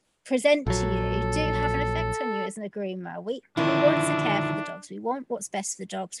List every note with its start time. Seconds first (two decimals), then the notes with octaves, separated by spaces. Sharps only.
0.67 A#1 F#3 A4
3.57 D3 D#3 F3 D4 E4